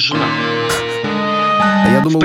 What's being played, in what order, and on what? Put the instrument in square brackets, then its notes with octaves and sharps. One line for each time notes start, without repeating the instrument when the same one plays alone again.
[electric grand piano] A#2 D#3 C#4 [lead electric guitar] A#4 C6
[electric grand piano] D3 [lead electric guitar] G#3 [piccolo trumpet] D#5
[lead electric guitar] G3 [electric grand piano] G#5 A5 F#6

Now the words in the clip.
жена. А я думал,